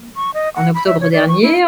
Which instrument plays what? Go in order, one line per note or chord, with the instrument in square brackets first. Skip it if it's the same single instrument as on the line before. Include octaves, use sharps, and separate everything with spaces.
[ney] C#6
D#5
F#5
B5
E5
C#5
D5
C#6
E4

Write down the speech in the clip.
en octobre dernier.